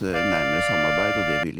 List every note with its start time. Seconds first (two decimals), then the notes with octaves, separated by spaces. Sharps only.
0.13 D5 F5